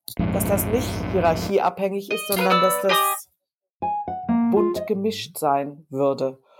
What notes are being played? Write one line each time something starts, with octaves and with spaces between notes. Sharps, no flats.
A#1 F2 G#2
D#5
F4 A#4 B4
B3 D5 E6
G4 D#5 G#5 D#6
G#5
F#5
A#3
F4
D#5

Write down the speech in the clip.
dass das nicht hierarchieabhängig ist, sondern dass das mhm. bunt gemischt sein würde.